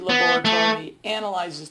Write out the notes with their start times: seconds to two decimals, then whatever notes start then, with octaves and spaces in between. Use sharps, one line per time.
0.09 B3
0.45 A3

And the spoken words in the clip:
laboratory analyzes